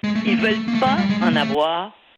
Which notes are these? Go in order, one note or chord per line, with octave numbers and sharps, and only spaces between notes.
G#3
A3
A#3
A3
A3
A#3
A3
G#3
G3
G#3
A#3
A3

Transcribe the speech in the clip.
ils veulent pas en avoir,